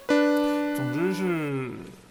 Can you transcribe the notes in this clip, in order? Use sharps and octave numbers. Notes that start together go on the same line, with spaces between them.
D4 B4